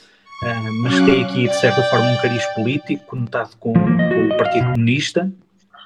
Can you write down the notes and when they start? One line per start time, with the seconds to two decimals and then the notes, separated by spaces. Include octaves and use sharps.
0.24 C#6
0.81 F#3 C#4 F5 C#6 D6 F#6
1.45 D5 G5
3.76 F3
3.87 A#3
3.99 D#5
4.11 F#4
4.31 D#5
4.45 F5
4.60 B2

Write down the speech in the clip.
Uh, mas que tem aqui, de certa forma, um cariz político conectado com, com o Partido Comunista,